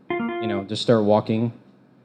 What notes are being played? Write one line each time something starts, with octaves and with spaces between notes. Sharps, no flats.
F4
A#3
F4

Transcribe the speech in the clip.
you know, just start walking.